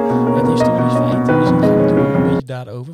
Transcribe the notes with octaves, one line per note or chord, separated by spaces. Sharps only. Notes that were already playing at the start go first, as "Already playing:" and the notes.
Already playing: A#3 C#4 G#4
B2
C#4 A#4
B4
B2 A#4
A#3 D#5
B2
C#4 D#5
B2
D#3 B4
F2
G#3 D#5
C#4
C#3
F2